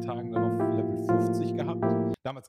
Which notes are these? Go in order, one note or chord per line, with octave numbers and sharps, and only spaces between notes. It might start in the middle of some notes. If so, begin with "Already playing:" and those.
Already playing: A2 F3 A#3 F4
A2 F3 A#3 F4
E4 G4
A2 F3 A#3 F4
A2 F3 A#3 E4 G4